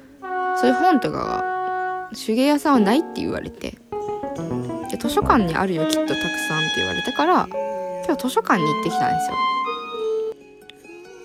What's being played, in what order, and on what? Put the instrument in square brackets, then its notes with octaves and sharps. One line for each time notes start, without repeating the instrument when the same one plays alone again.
[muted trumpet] F#4
F#4
[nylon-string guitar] A#3 D4 F#4 G#4 A4
[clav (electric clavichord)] G#4
G#4
C#4
E3
B2
E4
G5
D4
C2
F4
[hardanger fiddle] D#4
G#5
[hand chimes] C#5 A5
[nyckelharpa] A3 C6
F#5
C6
A#4 D#6
A4